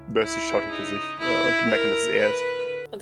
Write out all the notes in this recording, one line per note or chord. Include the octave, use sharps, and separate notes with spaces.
E4
D#4
E4
A#4
B4